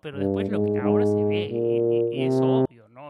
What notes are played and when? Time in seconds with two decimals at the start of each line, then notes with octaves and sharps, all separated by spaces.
0.16 G2
0.49 G#2
0.82 G#2
1.49 A#2
2.16 C3